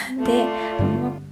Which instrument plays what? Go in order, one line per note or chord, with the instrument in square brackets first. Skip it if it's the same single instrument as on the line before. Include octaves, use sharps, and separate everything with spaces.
[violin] A3 [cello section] F4 D5 F5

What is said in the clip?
であの、